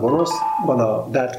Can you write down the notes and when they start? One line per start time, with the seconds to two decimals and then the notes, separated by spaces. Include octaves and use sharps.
0.08 B5
0.19 D6
0.31 A5
0.42 G#5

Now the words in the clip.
gonosz, van a Darth